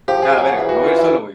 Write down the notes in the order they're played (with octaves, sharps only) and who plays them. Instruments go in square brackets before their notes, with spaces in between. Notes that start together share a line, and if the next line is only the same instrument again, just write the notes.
[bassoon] F3 [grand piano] G4
[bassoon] F3 [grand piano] G#4
[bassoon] F#3 [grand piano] G#4
[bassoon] F3
E3
[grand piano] F#4
F4
E4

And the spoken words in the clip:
A la verga, me voy a ir solo, güey.